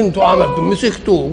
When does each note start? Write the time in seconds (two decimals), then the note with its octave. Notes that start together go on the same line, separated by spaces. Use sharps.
0.22 F5
0.28 C#5
0.34 C5
0.40 B4